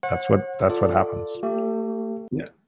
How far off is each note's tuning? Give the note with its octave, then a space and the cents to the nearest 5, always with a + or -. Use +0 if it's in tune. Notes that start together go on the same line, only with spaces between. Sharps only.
C#5 -45 F#5 -25
F4 +0 A4 +10 D5 +0
A3 +35 G4 +0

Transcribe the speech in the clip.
That's what that's what happens. Yeah.